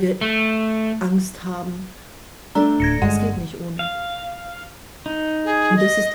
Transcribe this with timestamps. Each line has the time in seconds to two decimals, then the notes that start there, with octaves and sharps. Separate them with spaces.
0.21 A3
2.55 A3 D4 A#5
2.80 D1 G#6 A#6 C#7
3.02 G1 G#3 F#5
3.79 F5
5.06 D#4
5.45 G#4
5.76 D#5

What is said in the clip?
wir Angst haben, es geht nicht ohne. Und das ist